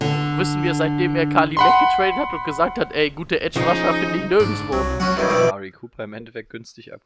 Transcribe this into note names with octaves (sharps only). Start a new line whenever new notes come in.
D3
F#5 B5 C6
C#3 F3 D#4
G#2 D4
C2 F#3
F#3 C#4 F#4 F#5
E2 G2 D#3
B2 E3 F3 G3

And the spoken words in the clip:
Wissen wir, seitdem er Carly Mack getradet hat und gesagt hat, ey, gute Edge Rusher finde ich nirgendwo. Oder Mari Cooper im Endeffekt günstig ab.